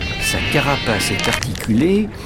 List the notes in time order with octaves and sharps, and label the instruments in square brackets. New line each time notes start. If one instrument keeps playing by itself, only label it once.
[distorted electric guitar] G4
A4
A#2
A#3
G4
E2
A#3
D#4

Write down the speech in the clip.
Sa carapace est articulée